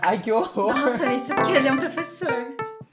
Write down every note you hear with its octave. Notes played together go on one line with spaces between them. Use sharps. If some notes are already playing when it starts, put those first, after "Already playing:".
D5
G4
G4
C3 E3 A3 A4
D5
D5
E5
D5
A#4
A4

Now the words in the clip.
Ai, que horror! Nossa, isso porque ele é um professor.